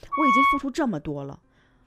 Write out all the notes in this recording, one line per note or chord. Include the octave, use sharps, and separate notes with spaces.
C#6